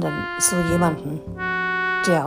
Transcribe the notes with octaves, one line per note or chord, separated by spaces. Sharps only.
F4
F#4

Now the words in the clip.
denn so jemanden, der